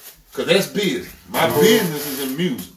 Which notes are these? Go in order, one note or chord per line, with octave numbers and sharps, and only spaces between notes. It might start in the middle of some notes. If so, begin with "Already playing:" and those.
F#2
A#2
F2
D3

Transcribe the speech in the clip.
Cause that's business. My business is in music.